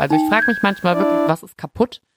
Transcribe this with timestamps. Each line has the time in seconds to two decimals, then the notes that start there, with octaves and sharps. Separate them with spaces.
0.10 D#4 G5
0.39 G6 G#6
0.92 D4 E4 D5